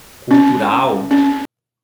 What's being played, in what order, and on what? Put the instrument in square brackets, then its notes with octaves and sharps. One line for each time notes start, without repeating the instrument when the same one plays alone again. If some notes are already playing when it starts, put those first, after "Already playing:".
[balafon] C#4
C#4